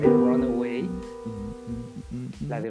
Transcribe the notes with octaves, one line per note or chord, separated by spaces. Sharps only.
B3 G4 A#4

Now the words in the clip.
de Runaway. La de